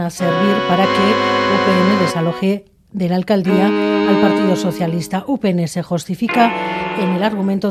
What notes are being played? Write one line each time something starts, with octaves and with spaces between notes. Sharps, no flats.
C#3 B3 F#4 C#5
G#2 C4 C#5 C6
G#3 D#4
E3 F#3 D4 F4 A4